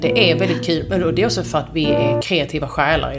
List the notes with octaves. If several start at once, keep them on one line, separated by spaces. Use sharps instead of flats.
A#2 B3
A#2
A#2 D4